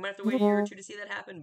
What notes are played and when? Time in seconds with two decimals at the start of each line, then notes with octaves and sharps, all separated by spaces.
0.24 A3
0.31 C4
0.39 G#3